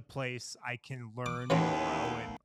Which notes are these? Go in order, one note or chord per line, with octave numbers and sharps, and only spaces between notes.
D6
D#2 A2 E3 B3 C#4 F4